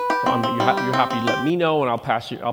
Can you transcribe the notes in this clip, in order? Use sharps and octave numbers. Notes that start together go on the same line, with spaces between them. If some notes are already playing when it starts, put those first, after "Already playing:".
Already playing: B4
G4
C4
C4
G3
G4
C4
C4
G4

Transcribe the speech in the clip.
So I'm, you're, ha- you're happy to let me know, and I'll pass, you, I'll